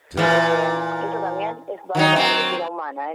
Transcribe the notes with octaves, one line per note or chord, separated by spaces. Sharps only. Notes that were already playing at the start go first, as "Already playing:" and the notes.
A#2 E3
D#3 F#3 D#4
F#3 A#3 C4